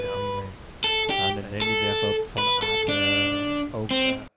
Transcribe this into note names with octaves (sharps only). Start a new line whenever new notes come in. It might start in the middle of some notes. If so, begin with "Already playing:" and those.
Already playing: B4
A4
G4
A4
B4
A4
D4
C4